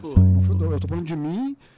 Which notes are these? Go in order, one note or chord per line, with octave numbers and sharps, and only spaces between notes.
F#2